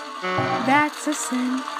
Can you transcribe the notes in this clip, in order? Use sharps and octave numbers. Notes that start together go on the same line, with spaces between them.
F#3
B1 C3 G5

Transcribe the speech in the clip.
That's a sin.